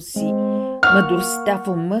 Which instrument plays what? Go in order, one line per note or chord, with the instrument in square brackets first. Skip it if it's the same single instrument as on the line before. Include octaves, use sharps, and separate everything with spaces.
[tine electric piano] G#3 [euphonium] C4
[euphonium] A#3 [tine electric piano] F#5 C#6 [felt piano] F6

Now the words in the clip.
си, мъдростта в ума